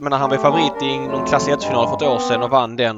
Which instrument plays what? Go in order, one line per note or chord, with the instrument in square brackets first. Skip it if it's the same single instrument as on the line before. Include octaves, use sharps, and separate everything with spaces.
[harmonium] A3 G4
G3 A#3 C#4 D4
D4 A#4
F2 F#3 A3 F4
G2 G3 G#3
B3 C4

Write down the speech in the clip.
Men han var favorit i någon klass 1-final för ett år sedan och vann den